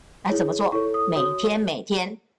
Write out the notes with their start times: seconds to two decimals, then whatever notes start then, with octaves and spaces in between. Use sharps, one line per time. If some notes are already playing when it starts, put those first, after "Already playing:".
0.30 E4 G#4 C#5
0.72 E4 A4 C#5 C#6
0.94 D#6
1.16 F#4 C#5 D#6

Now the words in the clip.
那怎么做？每天每天